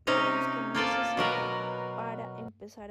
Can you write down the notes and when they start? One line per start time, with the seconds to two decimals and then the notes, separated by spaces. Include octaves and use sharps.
0.07 C3 C#4 D#4 A#5
0.75 A#3 F4 A4 D5
1.17 B2 F#3 A#4 B4